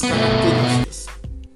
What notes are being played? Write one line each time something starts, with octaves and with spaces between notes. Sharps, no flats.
B3
B2 A3
B2
B3